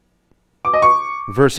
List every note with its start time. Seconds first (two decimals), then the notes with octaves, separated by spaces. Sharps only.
0.65 D6
0.73 D#5
0.82 C#6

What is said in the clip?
Verse